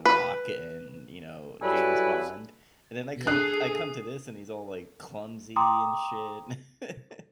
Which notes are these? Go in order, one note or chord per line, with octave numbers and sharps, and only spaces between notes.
B4
F#3 G3 E4 A4 B4 G#5
D4 G#4 A4 D#6 F#6 C7
G5 A#5 C6 D6 D#6